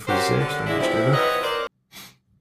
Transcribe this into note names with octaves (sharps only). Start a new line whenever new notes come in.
C4 C#4 F#4 G4 A#4 C5
D3
G#3 D4 E4
B2 F3 C4 E4
C4 B4 C#5 D#5 F#5
A#4 C5 D5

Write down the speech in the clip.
für sich selbst an der Stelle.